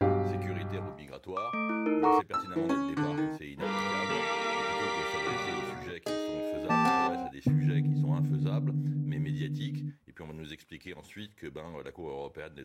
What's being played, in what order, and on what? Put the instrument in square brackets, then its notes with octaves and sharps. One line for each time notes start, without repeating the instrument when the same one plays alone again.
[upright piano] B1 G4 F5 [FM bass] G2
[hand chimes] D6
A3 D7
E4
D#4 A#4
A4 F#5 A#5 C#6 D6
[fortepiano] E6
E3
C#4
D3
D#3
[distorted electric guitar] G2 [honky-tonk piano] G#4 B4 [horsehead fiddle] A#4 F5 [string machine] D6 B6
[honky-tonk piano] D#2 A4 E7 [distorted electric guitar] G3
[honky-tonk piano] F#1 B1 F#4
[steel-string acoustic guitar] D#4 G#4 [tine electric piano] D#5
[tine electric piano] E3 A#3 [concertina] G4 A5
[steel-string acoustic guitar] F#2 C4 [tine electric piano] F#5 G5
[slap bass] D3 D#3 B3